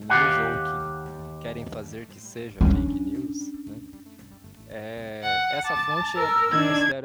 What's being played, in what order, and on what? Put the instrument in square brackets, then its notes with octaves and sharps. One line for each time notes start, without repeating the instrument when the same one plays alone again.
[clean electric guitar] D#2 G4 F5 F#5
[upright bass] C#4 D4
[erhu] F#5
[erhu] A5 [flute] D6
[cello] A#4 [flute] E6
[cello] D#3 D4 [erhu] G#6